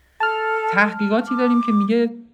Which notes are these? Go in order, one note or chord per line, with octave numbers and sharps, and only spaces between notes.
A4 A5 F6
D6